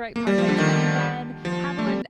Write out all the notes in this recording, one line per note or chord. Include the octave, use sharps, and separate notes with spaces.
A#3
G3
F3
D3
D#3
F3
A3
G3